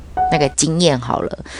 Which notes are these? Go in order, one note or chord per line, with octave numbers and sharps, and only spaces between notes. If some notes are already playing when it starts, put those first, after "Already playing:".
F#5